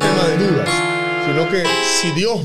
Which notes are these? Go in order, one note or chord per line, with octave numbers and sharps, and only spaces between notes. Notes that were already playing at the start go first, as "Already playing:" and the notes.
D3 E3 B3 C#4 D5 G#5
D4 F4 C#6
C4 E4 G4 G#4